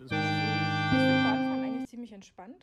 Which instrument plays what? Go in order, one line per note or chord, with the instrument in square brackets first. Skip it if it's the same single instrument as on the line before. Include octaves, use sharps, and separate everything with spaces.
[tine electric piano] G#2 D#3 [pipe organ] D4 G5 D6
[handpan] C4